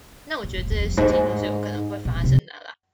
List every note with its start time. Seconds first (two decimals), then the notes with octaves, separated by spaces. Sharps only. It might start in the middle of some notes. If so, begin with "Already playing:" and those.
0.44 A2
0.58 A2
0.71 E2
0.85 F2
0.97 G#2
2.05 B2
2.24 C3